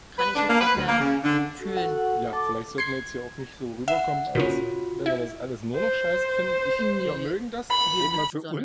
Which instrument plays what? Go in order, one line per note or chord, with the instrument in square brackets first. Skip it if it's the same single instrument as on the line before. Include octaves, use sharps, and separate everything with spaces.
[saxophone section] B4
D4
A#3
B4
D2
A#3
C#3
D3
[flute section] F#4 A4
[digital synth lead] F#5
[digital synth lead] A4 [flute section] D6
[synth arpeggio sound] C6 C7 [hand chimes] G#6
[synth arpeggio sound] E5 [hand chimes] F#5
[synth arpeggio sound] A#2 C#3 C#4 [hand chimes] F4 F#4
[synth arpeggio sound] E4
[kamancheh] C5
B5